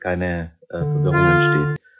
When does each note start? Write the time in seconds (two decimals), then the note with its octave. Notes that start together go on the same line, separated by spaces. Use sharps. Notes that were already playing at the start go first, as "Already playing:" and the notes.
0.81 D3
1.12 F4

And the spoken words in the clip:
keine äh, Verwirrung entsteht.